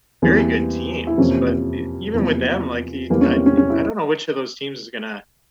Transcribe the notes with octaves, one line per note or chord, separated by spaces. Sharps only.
E2 E3 G3 A#3 C4
E4
F2 C3 E3 A#3 C#4
E2 C3 F3 A#3
E2 E3 G3 A#3
C#4
C4
C#4
C#4
E4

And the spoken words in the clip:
very good teams. But even with them, like I, I don't know which of those teams is going to